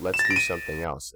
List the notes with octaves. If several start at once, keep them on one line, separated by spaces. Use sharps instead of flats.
E7
A6
A#6
D7
D#7